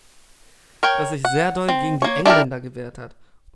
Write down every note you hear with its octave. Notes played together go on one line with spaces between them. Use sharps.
A#4 C#5 G5
F#5
C4
A#3 C#5
D4 E4 G4 A4 A#4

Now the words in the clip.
das sich sehr doll gegen die Engländer gewehrt hat.